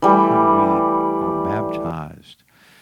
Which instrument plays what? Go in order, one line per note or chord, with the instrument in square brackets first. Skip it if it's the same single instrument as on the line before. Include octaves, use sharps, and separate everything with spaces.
[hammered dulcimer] E3 G3 A3